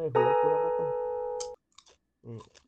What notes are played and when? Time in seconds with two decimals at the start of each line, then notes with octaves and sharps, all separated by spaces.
0.15 A4 B4 G#5 A#5 D#6